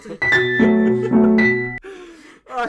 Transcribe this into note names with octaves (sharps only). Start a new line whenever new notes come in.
B6
B2 A6
F#3 A3
B2
F#3 A3
B2 B6